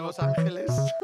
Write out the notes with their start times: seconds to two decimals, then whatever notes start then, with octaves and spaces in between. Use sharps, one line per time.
0.21 C#3 E5
0.37 E3 C#5
0.53 C#5
0.68 B2 E5
0.78 C#3